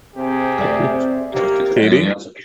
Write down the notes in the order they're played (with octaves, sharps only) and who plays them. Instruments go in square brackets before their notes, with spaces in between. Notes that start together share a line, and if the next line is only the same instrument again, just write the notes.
[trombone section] C3 G4 G#4 [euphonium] C4
[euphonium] A3 [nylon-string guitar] C5 D5 E5
[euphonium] C4
[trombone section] A#3 [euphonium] G4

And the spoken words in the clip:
Katie?